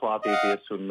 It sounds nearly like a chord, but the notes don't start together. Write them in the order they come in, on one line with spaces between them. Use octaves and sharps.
D#5 F#5 F5